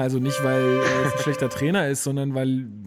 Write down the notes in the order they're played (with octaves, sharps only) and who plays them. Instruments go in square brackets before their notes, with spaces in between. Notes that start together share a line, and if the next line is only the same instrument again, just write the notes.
[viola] C5 D5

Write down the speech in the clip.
Also nicht, weil er jetzt ein schlechter Trainer ist, sondern weil